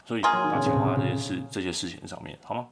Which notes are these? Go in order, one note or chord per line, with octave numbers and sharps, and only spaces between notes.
A#3 F4 G#4
F#3
D#3
C#3
C#3
C3
C#3
C#3